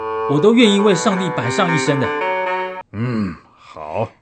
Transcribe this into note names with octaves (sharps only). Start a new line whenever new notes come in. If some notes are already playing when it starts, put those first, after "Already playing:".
Already playing: A2
B2
A2
B2
C3
B2
C3
C3
D3
D3
F#3
F#3